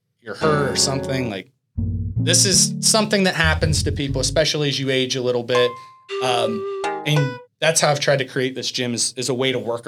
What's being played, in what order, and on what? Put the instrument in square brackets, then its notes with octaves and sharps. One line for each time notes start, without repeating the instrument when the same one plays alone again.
[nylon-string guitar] F2 C#3 F#3 G#3
[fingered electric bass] A1 F#2 A2 A#3
A#2 F3 C4
D3 F#3 A3
E2
E1 G2 G#3
G#1 C#3
[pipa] C6
[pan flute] G4
[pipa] D#3 G#3
B4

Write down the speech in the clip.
you're hurt or something, like this is something that happens to people, especially as you age a little bit. Um, and that's how I've tried to create this gym is, is a way to work